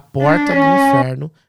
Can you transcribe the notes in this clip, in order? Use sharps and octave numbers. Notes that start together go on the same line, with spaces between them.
D4
C#4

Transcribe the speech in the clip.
porta do inferno